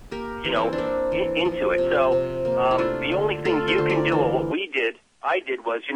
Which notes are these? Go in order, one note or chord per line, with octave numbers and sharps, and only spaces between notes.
A#3 G4 A#4
E3
C4 E4
D4
A#3 C4 E4
E3
F3
C3
C3
A#3
E4
A3 D4 F4
D3
A3 F4 A4
A4 C5
D3
A#4 D5
E3